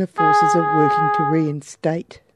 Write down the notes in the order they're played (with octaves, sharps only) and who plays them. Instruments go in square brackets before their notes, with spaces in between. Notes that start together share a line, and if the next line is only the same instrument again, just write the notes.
[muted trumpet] G#4
G#4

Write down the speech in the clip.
of forces are working to reinstate